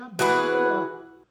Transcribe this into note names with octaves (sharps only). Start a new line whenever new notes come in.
E3 F#4 G#4 B4